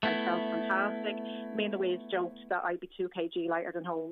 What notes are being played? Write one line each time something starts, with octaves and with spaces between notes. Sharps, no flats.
A3 B3 E4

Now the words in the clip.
I felt fantastic. Me and Louise joked that I'd be two kg lighter than home.